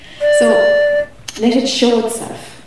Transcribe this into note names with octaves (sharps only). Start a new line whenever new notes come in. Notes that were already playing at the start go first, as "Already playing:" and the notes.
D5